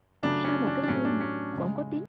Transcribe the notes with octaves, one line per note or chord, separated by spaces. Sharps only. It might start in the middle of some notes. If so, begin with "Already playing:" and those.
C#3 F#3 A3 D4
C#4
D4
D4
A2 F#3 A3 C#4
D4
C#4
C#3 G#3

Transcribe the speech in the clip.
Sau một cái thông, bỗng có tiếng